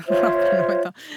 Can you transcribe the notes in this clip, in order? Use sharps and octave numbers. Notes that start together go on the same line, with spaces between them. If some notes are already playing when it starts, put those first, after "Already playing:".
F4 C5 C#5 E5